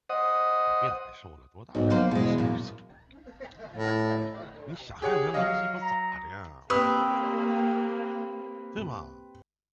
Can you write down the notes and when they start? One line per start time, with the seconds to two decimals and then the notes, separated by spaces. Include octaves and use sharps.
0.10 C5 D#5 F#5 D#6
1.75 B1 G#2
1.90 F#3 A#3 C5
2.11 E2 B2 G#3
2.38 F#2 A#2
3.77 A2
5.02 G4 G#4 C#5 F#5
5.34 F#3 D#5 F5
5.82 A#5
6.70 A#3 C4 G4 B4 C#6 D#6 E6